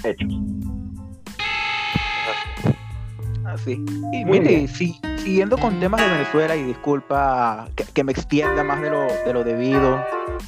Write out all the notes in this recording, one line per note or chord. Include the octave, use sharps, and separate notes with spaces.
E1 G2 G#3 C4
G#4 A4
A2
A2
D4
F5
C3
C3
D#4
D3
F3
E4 F#4 G#4 C#5
F4 G4 B4 D5
D#5
G3 F#4 D5
F4 A4